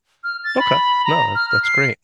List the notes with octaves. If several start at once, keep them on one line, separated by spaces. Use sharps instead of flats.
F6
A6
B5
A#5
F6
F6
C7